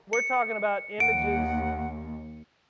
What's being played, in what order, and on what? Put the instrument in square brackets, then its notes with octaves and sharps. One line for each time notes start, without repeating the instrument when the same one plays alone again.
[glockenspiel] C#7
[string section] D#2 [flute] F#5 [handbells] D7